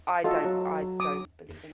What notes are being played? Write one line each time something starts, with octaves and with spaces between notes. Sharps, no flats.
F4 F#4 A4 D#5
F#3
D6 D#6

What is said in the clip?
I don't. I don't believe in.